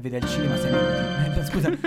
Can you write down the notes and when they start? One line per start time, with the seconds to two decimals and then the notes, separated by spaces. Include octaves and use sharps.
0.22 C#2 C#3 F3 F#3 A#3 D4 D5 G6
0.72 D#4 F4 C5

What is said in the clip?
vedere al cinema sei minuti. Scusa,